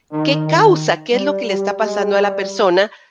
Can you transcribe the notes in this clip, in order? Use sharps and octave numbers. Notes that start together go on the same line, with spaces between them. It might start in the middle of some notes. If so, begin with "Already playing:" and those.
D#3
D#3
G3
G3
G#3
G3